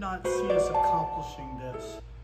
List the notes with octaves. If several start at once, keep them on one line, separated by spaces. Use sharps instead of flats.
F#4 B4 C5
D5
A5
E4 A4